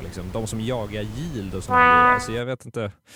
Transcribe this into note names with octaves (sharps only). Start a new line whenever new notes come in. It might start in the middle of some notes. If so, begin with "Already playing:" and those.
B3